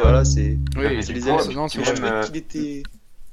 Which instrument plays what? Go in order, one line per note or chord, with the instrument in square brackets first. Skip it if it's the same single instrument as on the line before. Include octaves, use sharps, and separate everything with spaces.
[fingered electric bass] C#2 C#3